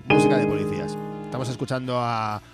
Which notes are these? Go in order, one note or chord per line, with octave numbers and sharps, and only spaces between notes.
D#3 G#3 D4 G#4 D#7 G7